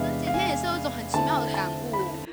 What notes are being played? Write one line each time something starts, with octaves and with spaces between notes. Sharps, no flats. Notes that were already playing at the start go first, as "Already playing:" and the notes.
Already playing: E2 C3 G#3 B3 D4 E5 F5
F5
G#5
D3 A3 C4 E4 A5
A5
B5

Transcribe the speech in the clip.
这几天也是有一种很奇妙的感悟。